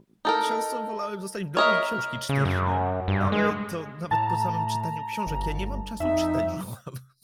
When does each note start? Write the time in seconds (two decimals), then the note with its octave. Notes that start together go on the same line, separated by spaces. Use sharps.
0.25 D#4 A4 A#4
1.57 A#4 C#5 D#5 E5
2.29 C#3
2.45 F#2
3.08 G2
3.32 G#3
4.11 A2 A5 A#5
5.26 G1
6.00 F2 D#4 E5